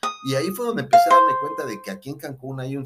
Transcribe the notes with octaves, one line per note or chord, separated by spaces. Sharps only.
D#6
F5
C5